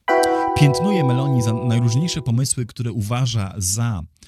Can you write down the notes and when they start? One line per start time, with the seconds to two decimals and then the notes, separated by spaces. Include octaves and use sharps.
0.08 E4 F#4 B4 E5 G5 B5